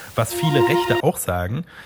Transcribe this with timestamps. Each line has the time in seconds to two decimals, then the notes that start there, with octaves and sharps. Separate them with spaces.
0.24 F4 A#5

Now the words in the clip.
was viele Rechte auch sagen,